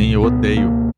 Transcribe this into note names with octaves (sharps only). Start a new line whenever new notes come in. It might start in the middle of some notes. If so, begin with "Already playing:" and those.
Already playing: C#2 B2
B3
A#3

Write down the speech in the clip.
Sim, eu odeio.